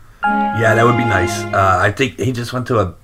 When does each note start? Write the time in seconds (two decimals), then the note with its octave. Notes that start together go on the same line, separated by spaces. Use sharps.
0.23 G#3 C#4 G#5 F6
0.59 G#2 F4 F5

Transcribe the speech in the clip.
yeah, that would be nice. Uh, I think he just went to a